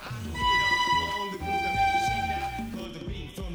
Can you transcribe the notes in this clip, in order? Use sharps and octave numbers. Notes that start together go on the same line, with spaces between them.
B5
G5